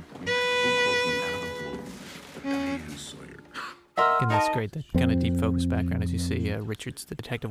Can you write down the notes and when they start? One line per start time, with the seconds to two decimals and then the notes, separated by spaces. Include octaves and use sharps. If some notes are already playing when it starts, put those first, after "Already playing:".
0.27 B4
2.45 C#4
3.97 A#4 D#5 E5 F#5 C6 E6 F6
4.30 D#4 A#4 D#5 A5
4.94 F2 C4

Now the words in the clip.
point. Who calls me out of the blue? But Diane Sawyer. And that's great. That kind of deep focus background as you see uh, Richards, the detective,